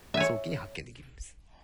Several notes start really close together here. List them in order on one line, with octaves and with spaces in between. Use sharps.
E5 G#5 C#5